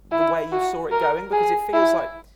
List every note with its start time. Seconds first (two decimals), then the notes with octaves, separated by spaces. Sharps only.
0.12 E4
0.52 F#4
0.92 A#4
1.33 G#4
1.73 E4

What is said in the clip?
the way you saw it going? Because it feels like